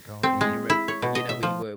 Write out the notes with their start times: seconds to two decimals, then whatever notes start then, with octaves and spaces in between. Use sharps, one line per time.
0.23 C4
0.41 G#3
0.70 E4
0.88 C#5
1.02 B2
1.15 D#5
1.29 E5
1.43 F3